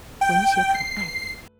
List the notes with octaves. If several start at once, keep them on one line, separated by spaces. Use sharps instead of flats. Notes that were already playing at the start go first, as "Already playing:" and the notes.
G5
C7